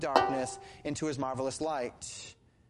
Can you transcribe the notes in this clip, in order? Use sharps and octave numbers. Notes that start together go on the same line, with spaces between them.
F#4 G4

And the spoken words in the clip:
darkness into his marvelous light."